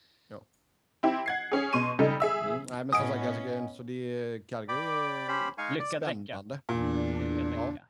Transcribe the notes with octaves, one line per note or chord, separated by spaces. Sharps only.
C4 E4 G4
F#5 G#6 C7
C#4 G#4
B2 C6 C#6 D#7
C#3 G3 D#4 A4 B5
G#4 E5 E6
A2 B3 C#4 D#5 F#5 G#5 D#6 D7
D5 G5 B5 D6
C#4 G4 C5 B5
G#3 D#4 F5 G#5 C#6
D5
E2 A#2 D4